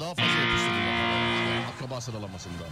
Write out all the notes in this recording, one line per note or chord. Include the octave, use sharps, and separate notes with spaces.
A#2 F3